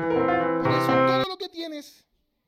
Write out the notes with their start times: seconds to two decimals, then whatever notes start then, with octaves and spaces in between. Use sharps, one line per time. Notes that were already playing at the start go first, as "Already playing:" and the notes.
Already playing: E3
0.10 A#4
0.16 C4
0.28 F4
0.40 E3
0.65 C3
0.89 C4